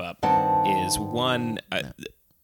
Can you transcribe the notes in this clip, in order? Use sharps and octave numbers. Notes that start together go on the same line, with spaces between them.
G2 D#3 C4 F#5 A5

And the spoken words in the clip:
up is one uh, th-